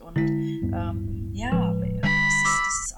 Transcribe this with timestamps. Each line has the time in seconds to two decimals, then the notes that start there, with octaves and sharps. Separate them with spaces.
0.16 D3 G#3 E4 B6
0.61 D1 G2 B3
1.52 A2 F3 G#3 B4
2.03 D3 G3 D4 B5
2.45 D6 E6